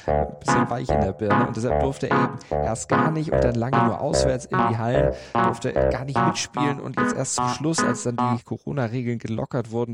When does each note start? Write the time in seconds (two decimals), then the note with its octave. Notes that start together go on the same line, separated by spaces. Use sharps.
0.08 D2
0.48 C#3 F3 G#3 B3
0.89 D2
1.30 C#3 F3 G#3 B3
1.70 D2
2.11 C#3 F3 G#3 B3
2.52 D2
2.92 C#3 F3 G#3 B3
3.32 C2
3.73 A#2 F#3
4.14 C2
4.54 F#3
4.59 A#2
4.95 C2
5.35 A#2 F#3
5.76 C2
6.16 A#2 F#3
6.57 B2
6.97 G#3 B3
7.38 B2
7.78 G#3 B3
8.18 B2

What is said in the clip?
ein bisschen weich in der Birne und deshalb durfte er eben erst gar nicht und dann lange nur auswärts in die Hallen, durfte gar nicht mitspielen und jetzt erst zum Schluss, als dann die Corona-Regeln gelockert wurden,